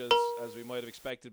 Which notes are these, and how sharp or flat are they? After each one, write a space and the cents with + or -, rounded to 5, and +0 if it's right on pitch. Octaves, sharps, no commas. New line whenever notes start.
A#4 +30 A#5 +35